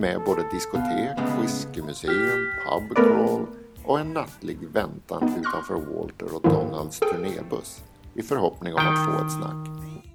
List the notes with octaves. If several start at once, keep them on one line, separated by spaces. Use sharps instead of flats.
A4
B2 F5
A2 C#3 G#3 B3
G4 F6 B6
A3 B3 A#4 B4 D5
B3 D#4
C6 C#6 F6 F#6 A#6
G#2 D3 D#3 F3 A#3 E4
G#4 A4 G5
D#3 G5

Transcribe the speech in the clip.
med både diskotek, whiskymuseum, pubcrawl och en nattlig väntan utanför Walter och Donalds turnébuss i förhoppning om att få ett snack.